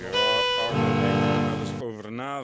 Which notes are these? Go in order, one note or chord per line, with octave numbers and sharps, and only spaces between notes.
B4
G2 A#2 D3